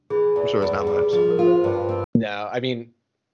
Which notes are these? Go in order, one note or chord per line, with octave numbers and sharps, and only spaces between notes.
E3 G#4
E2
E2
G#4
G3
G#4
F3 G#4
A#4
F4
C5
G2
C4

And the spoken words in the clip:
I'm sure it's not much. No, I mean,